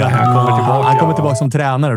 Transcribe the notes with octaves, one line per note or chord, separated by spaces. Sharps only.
F#5 E6
D#6
C#6
F#5 B5
G#5
G#4
A5
E5
E5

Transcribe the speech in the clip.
Han kommer tillbaka, han kommer ja. tillbaka som tränare.